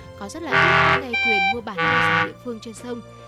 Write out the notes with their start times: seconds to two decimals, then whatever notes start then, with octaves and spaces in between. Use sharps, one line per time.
0.50 F2 C3 E3
1.13 G5
1.77 G#2 E3